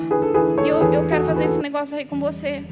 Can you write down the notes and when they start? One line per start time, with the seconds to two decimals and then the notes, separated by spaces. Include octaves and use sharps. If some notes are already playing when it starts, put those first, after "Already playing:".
Already playing: E3
0.11 G#4 B4
0.22 A4
0.34 E3 G#4 B4
0.58 A4 C#5
0.73 A4
0.80 E2 G#4 B4
1.11 F#4 A4
1.27 E2
1.36 B4
1.43 F#4 A4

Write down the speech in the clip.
Eu, eu quero fazer esse negócio aí com você.